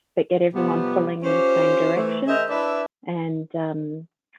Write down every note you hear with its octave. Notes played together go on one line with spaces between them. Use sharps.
C3 F3 G3 B3
C#4 F4 G4 C5
E3 A3
G#4 A#4 C5 D#5 E5
D4 E4 B4 D5 E5